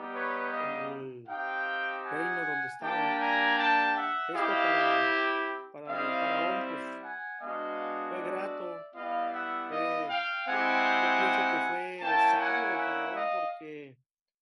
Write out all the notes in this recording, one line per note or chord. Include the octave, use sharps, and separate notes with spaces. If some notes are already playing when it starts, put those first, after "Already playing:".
Already playing: G3 B3 D#4 G4
B4 C#5
D#5 F5
C4 D#4 G4 F5 G5
F#5 G#5
G3 A#3 D4 G4 G5 A5
G#5 A#5
G5 A5
E5 F#5
C4 E4 G4 D#5 F5
G3 C4 E4 D#5 F5
F#5 G#5
G#3 B3 D4 F#4 D#5 F5
D5 E5
G3 B3 E4 D#5 F5
E5 F#5
D#5 F5
F5 G5
G#3 C4 E4 G4 F#5 G#5
A#3 C#4 E4 G5 A5
F#5 G#5
E5 F#5
D#5 F5